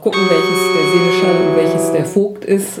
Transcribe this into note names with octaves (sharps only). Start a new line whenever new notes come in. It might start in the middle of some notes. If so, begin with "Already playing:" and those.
F#3 G4 C#6 D#6
E3